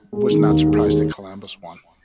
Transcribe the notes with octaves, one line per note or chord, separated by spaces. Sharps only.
G#3
D#3
D#2
G#3
D#2